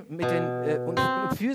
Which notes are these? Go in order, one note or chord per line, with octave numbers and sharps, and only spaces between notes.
B2
C4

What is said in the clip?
mit den, äh, und, und für